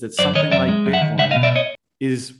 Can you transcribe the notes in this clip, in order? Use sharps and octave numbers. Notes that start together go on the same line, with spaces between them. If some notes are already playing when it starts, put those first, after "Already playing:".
F#2 C5 D5
D#3 C#5 D#5
F#2 D5 E5
G#3
F#2
E5 F#5
D#3
C#2 E5 F#5
D#5 F5
B2
D5 E5
C#5 D#5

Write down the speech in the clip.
that something like Bitcoin is